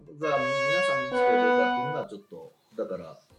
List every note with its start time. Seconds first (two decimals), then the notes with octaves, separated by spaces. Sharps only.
0.23 C#5
1.12 B3 F#5